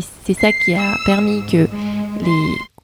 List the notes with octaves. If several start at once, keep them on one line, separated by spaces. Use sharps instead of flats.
C7
E6
G#2
G#3
C6